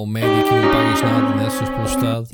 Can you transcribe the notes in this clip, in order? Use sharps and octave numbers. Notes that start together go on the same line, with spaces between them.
D#4 G4
C#4 D#4
C4 C#4
C#4
C4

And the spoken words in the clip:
ao médico e não pagas nada, né? Se fores pelo Estado.